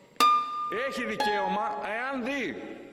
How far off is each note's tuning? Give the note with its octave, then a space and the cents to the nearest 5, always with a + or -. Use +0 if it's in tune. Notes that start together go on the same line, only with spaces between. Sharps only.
D6 +45
G#5 +15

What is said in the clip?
έχει δικαίωμα εάν δει,